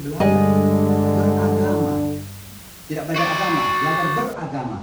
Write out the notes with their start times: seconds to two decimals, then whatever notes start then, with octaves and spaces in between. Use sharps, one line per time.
0.20 G2 D3 G3 G#3 D#5
3.16 F#4 D5